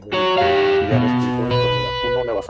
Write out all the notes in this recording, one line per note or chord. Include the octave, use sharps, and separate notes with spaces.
F#4 C#5
G4 F5
B2
B4